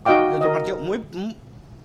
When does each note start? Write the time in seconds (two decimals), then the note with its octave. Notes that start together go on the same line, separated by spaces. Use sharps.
0.05 D#4 F#4 D#5 F5 G5 D6
0.41 A#4 D#5